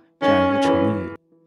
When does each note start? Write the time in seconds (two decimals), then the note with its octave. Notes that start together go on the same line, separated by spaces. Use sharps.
0.22 D#3 C#4
0.51 C#4
0.65 E3